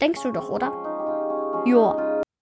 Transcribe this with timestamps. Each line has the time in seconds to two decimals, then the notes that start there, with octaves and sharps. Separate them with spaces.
0.16 C#3 C#4
0.39 C4
0.61 F3 G#3 C#4
0.84 D#4
0.99 G4
1.06 C#3 F4
1.30 C#4
1.52 F3 G#3 C#4
1.75 D#4
1.97 C#3 F4